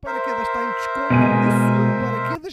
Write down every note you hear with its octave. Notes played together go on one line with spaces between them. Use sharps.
A#4 C5 E5
B2 G#3 G#5